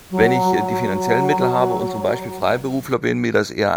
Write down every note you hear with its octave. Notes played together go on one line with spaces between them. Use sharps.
F#3
F#3